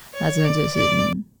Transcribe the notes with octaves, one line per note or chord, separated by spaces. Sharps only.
C#5
D5
D5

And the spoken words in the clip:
那真的就是嗯。